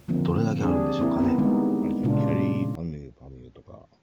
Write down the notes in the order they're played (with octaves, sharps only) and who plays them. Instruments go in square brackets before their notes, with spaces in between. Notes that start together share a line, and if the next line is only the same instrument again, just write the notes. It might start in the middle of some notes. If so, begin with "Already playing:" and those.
[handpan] D3 F3 A#3 C4
G3 C4 D4 G#4
A#3 C4 E4 A#4
B3 C4 G4
D#3 G3 G#3 B3 D#4
A#2 C#3 G#3 D4 F4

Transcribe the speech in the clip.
どれだけあるんでしょうかね。あれでしょ、キャリーパミュパミュとか、